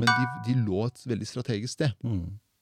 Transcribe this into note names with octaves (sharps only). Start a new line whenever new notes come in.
F#5 B5 D6 F#6 G6 C#7